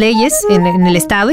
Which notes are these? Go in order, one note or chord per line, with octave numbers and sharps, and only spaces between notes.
A5
D#5
G#4
A#5
A5
D#4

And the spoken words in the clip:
leyes en, en el Estado